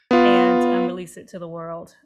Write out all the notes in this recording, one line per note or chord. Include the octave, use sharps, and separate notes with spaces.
B3 F4